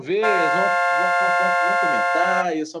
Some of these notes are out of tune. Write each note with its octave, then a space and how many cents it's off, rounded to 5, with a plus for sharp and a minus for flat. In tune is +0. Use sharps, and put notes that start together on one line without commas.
C5 +35 F5 +5 A5 +0